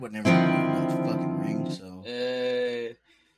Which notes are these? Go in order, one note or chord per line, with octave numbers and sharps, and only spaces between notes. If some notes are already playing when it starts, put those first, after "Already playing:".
D3 D#3 F3 C4 E4